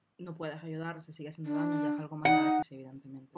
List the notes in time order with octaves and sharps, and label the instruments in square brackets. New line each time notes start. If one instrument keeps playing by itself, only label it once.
[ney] D4
[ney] D#4 [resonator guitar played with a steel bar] F#5